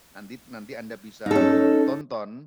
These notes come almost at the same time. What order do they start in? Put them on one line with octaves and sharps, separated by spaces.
D#4 A4 C#4